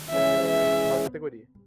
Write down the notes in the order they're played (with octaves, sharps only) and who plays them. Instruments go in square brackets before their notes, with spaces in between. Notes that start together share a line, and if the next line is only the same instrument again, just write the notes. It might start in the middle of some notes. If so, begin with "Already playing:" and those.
[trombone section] E3 G#3 C#4 G#4 [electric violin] E5
[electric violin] E5